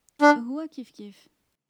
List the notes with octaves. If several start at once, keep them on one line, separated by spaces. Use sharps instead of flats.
D4